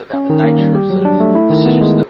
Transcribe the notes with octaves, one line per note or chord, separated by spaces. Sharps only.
C#4
D#3
A#3
G3
G4
F#3
D4
A3
E4
D#3
B3
G#3